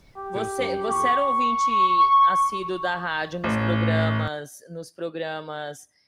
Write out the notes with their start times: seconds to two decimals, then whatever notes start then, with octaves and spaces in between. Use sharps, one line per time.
0.17 G4
0.91 C#6
3.44 A1